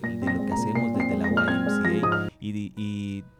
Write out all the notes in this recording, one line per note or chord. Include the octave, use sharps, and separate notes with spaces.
A#2 A#6
C4
A#6
G#3
A#5
A#2
A#2 C7
C4
C7
G#3
A#6
A#2
F6
C4 G#6
G#3
F3 A#6
G#2 D#6
F6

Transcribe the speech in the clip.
de lo que hacemos desde la YMCA y,